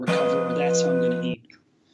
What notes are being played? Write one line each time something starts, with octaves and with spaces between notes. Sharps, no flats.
F3 B4 D#5